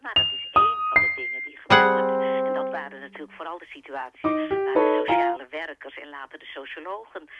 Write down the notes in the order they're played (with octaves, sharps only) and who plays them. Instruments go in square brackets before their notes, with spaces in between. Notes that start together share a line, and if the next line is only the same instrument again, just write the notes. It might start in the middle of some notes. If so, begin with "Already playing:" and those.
[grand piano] F7
D#6
C7
[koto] G3 G#4 F#5 [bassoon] C4
[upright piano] D#4 D6
G4
D#4 A4 B4 C#5
F4 F5 G#5 A#5